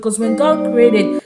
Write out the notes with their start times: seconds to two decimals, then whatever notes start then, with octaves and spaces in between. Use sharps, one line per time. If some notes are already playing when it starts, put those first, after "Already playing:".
0.22 G3 A#3 D#4 C5
0.53 D5
0.83 B3 D4 F#4